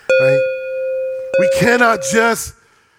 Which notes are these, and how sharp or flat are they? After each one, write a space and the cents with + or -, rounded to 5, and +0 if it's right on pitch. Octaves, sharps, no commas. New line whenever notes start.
C5 +0
C5 +45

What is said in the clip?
right? We cannot just